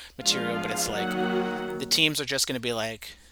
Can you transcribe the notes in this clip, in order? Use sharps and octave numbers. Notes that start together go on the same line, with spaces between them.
F3 G#3 B3 D4 F4 F5
D#3 F#3 A#3 F#4 F#5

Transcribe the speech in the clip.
material, but it's like the teams are just going to be like,